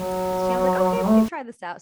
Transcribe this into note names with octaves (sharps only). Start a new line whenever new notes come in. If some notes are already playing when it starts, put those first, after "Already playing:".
Already playing: F#3
F#3
A3